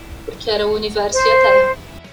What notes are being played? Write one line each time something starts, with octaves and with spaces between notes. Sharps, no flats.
C5